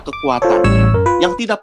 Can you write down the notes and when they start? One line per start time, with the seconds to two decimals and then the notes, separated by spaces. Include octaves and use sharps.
0.13 D6
0.42 F4 A4 C5 C#5
0.64 A1 G3 C#5 E6
0.93 F#2 A#4
1.06 F4 B4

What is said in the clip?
kekuatan, yang tidak